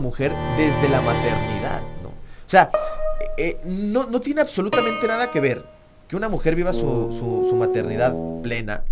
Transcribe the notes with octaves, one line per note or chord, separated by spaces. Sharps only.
D#2 A#2 D4 G5
D#5
D#4
A#2
F#4
E2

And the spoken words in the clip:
mujer desde la maternidad, ¿no? O sea, eh, no, no, tiene absolutamente nada que ver que una mujer viva su, su, maternidad plena,